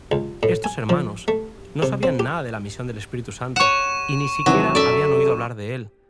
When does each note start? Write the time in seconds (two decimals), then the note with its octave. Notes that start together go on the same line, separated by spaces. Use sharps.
0.12 C#2
0.43 A2
0.64 G#5
0.89 F3
1.28 A3
1.82 C3
2.03 C4
2.19 G4
3.56 C#5 F#5 C#6 E7
4.46 D#2 C3 E3 F#3
4.75 F#2 A4 D5 E5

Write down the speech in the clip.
Estos hermanos no sabían nada de la misión del Espíritu Santo y ni siquiera habían oído hablar de él,